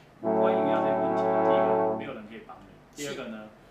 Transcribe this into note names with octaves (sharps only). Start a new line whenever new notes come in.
A2 F#3 A3 C#4 E4